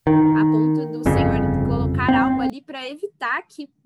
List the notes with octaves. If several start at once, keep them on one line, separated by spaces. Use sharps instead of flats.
D#3
G1 F2 C#3
C4